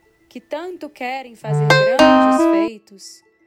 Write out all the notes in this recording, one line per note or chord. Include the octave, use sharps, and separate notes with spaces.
D3
C5
C4 D#4
E4